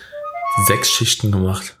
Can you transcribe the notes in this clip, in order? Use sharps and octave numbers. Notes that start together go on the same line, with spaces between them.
D5
D#6
F5
C#6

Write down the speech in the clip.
sechs Schichten gemacht.